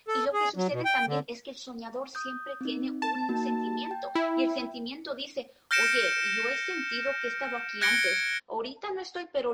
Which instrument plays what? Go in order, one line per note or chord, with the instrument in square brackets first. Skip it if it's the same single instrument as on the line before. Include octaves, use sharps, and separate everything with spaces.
[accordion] A4
G#4
F#3
B2
G5
D3
[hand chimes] D#6 G6
C4 D#4
[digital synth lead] A5
[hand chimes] A#3 D#4 F#4
G5
[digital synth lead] E4
[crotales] F6 G6 A#6 C#7 D7 E7
F#6 G#6 A#6 C#7 D7 G7